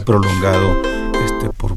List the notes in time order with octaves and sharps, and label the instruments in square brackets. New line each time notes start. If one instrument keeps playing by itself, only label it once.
[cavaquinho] C5
[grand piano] E4 G4
[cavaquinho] C5
[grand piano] C4 E4
[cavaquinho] C5
[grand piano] A3
[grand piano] E4 G4 [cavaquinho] C5